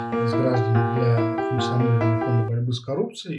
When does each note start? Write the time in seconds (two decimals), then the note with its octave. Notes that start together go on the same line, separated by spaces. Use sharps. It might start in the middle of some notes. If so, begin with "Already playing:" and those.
Already playing: A#2
0.12 A#3
0.33 E4
0.54 G4
0.75 A#2
0.96 A#3
1.17 E4
1.38 G4
1.58 A#2
1.80 A#3
2.01 E4
2.21 G4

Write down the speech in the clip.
с граждан для функционирования фонда борьбы с коррупцией.